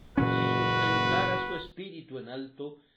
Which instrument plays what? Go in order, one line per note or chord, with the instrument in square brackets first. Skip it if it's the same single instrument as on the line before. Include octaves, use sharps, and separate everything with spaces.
[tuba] F#1 [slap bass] A#2 E3 C#4 [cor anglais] F#4 [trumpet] B4